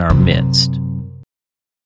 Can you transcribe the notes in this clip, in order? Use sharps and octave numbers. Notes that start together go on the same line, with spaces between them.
F#2 C3